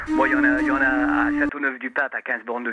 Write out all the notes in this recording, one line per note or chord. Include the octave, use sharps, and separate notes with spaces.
D#4
D4
D#4
D4
C#4
D4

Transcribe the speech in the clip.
Moi, il y en a, il y en a à Châteauneuf-du-Pape, à 15 bornes de